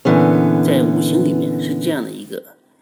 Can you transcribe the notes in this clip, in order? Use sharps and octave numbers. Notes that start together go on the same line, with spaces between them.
A#2 D3 E3 B3 C#4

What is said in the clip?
在五行里面是这样的一个